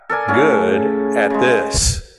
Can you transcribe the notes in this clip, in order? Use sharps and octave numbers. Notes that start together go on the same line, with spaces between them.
A4 A#4 D5 G#5
A2 C#3 C#4
C#3 G#3